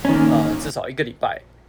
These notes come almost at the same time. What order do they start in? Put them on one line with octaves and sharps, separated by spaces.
C#4 D#3 A#3